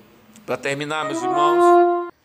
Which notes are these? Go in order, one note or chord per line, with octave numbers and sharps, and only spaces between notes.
D#5
E4
F#4
F4